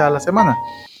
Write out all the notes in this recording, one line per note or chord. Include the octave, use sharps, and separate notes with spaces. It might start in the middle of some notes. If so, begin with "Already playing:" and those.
Already playing: G#5
A#5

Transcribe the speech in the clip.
a la semana.